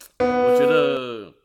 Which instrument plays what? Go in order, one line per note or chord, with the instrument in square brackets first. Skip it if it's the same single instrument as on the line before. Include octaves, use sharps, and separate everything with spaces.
[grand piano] B3